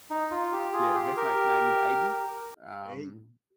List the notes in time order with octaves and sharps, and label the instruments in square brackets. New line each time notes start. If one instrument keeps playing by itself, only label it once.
[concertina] D#4
F4
G4
F4 G#4
G4
G4 A#4